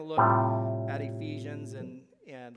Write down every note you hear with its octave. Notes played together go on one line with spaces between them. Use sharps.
A2 C3 G3 A3 F4